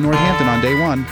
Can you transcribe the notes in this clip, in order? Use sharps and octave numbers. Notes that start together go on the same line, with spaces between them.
D3 F4
A4
B5